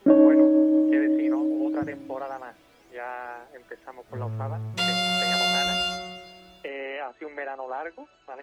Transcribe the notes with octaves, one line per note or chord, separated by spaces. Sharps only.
C#4 D#4 C#5
A2
F#3 F5